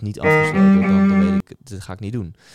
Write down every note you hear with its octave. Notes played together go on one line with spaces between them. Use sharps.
D#3
G3
G3